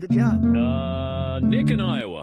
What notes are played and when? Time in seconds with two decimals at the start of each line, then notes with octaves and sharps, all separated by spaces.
0.10 C3 A#3
0.26 F2 A3
0.43 F1 A#3
0.60 F1
0.77 F2
0.93 F1
1.10 F1
1.26 F1
1.42 C3 A3
1.59 D2
1.76 C3